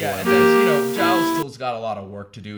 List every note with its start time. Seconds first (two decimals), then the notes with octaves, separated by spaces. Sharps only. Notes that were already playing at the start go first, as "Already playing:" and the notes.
0.23 A#3 G4
0.96 E4